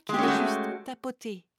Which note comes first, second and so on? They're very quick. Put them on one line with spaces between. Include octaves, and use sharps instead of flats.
G#3 G4 C#4 F#4 A3